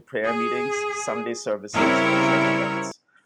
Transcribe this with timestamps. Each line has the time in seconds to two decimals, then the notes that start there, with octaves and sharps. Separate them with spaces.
0.23 G#4
1.74 C#3 G3 C4 E4 A#4 C#5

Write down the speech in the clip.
prayer meetings, Sunday services, or church events?